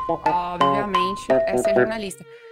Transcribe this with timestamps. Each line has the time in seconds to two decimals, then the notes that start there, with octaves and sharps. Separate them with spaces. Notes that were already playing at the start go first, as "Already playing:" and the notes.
Already playing: C6
0.09 E3
0.26 D#3 A5
0.60 C#3 C6
0.95 C6
1.30 C3 E5
1.53 B2
1.65 E5
1.76 B2